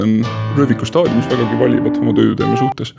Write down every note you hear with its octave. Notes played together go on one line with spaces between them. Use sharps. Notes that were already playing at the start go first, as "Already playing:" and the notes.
A2 E3 D4
D#2 C3 E3
D2 B2 D4
G4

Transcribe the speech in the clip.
on rööviku staadiumis vägagi valivad oma toidutaime suhtes,